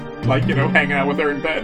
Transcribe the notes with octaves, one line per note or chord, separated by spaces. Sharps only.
A#2
B2
G3
C3
F#3